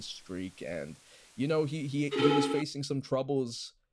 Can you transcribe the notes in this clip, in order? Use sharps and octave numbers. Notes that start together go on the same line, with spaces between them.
G#4
C#4
A4
C#4